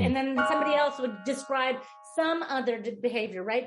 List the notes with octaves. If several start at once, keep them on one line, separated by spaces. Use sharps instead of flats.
D#5 G#5 C#6 F6 F#6